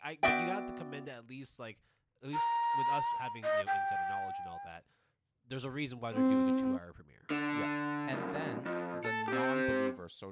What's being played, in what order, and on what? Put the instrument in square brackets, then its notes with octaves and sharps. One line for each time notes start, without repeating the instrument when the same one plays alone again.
[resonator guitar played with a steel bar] B3 F#4 D5 E5 G5
[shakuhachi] A#5
D#5
G5
[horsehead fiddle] C4
[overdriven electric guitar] D3
C2 F#2
F2
A4
C4 G4